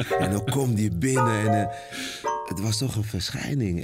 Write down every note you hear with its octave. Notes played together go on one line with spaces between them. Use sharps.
G4 A#4 C#5 E5 F#5
F#4 A4 C5 A5 A#5 D#6
A4 C#5 F5
F#4 A4 D5 A#5 C6 C#6